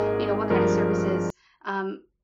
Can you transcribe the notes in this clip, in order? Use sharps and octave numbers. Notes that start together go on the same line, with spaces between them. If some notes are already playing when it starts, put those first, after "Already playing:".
Already playing: G#1 G#2 A#3 G#4 A#4 D#5
G2 F3 G#3 A#4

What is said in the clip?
you know what kind of services um,